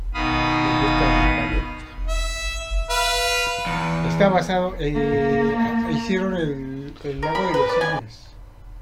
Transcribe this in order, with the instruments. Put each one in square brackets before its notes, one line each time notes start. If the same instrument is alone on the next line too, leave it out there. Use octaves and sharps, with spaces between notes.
[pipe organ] B2 D#3 F5 B5 D#6
[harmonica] E5
B4 F5
[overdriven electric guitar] E2
[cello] A#3
[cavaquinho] A#4
B5
B4
D5
G#5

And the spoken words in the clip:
le gusta el ballet, está basado, eh, hicieron el, el lago de los cisnes.